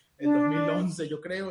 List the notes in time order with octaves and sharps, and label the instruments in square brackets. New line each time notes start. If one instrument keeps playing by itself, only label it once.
[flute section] D4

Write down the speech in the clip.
el 2011, yo creo.